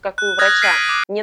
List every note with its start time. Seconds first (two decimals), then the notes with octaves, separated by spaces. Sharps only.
0.18 F#6
0.39 D#6 F6 F#6 G#6 A#6
0.61 F6 B6 C7 D7 D#7 F#7
0.89 D6